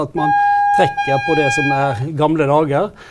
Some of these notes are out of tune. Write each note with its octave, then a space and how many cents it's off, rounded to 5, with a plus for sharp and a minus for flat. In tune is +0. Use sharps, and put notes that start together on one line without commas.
G#5 -30
G#5 -40